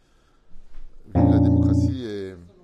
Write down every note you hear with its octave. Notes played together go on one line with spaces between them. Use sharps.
F2 A#2 C#4 D4